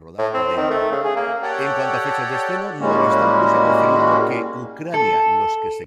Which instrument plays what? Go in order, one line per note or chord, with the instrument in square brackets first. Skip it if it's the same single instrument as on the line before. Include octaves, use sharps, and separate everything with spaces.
[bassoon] A2
C4
D#3
A3
C#3
G#4
A#3
[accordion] G4 A4 C#5 D5 F#5 G5
[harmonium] A2 G3 G#3 A#3 C#4 F#4
[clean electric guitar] A4